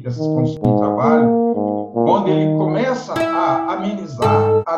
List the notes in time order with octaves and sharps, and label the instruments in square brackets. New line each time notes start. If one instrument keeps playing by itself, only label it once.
[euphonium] D#3
G#2
A#3
G#2
A#2
D#3
[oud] E4 E5
G#2 A4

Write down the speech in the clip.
dessas condições de trabalho, onde ele começa a amenizar, a